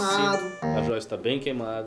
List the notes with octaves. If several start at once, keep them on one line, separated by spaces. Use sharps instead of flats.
D4
D5
D#2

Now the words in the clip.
queimado. A Joyce tá bem queimada.